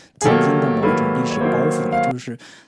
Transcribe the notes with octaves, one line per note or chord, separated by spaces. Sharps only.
G#4
D#3 F#3 A#3 G4 A4
D#3 F#3 A#3 A4 B4
C#5
D#3 F#3 A#3 A#4 C5
F5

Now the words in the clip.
曾经的某一种历史包袱呢？就是。